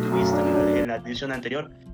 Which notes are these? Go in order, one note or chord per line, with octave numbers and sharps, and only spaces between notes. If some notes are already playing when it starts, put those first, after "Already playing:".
Already playing: B1 A3
F#2
D4
D4